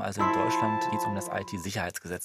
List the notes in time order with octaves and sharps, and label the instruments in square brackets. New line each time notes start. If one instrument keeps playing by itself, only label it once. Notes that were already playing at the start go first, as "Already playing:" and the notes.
[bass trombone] F3 [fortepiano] E4 E6 [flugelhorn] A5 [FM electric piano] B5 C6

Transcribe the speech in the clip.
Also in Deutschland geht es um das IT-Sicherheitsgesetz.